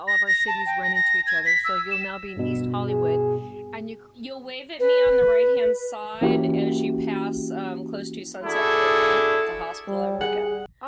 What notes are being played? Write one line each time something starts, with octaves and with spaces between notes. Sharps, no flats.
A#6
A#6
A5
G5
A#6
A#6
G#6
B6
E6
E7
G2 B2
G#4
B4
E3 A#3 C#4 E4 F#4 G4
D4 E4 F#4 G#4 A4
G3
G#4 F#5